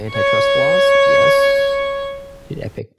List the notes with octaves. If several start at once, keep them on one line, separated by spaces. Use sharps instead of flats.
C#5 C#6